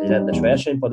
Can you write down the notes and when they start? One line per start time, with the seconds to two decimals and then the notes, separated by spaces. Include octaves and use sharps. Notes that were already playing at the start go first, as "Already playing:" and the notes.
Already playing: D#4
0.09 G3
0.32 E2